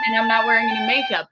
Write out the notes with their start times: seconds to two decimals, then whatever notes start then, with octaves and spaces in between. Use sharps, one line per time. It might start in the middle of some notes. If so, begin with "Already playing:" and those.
Already playing: A5
0.71 G5